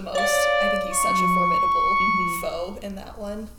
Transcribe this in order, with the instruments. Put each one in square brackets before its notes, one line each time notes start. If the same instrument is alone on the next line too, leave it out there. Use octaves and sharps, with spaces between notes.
[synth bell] C#5 F5 [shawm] D5
[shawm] C#6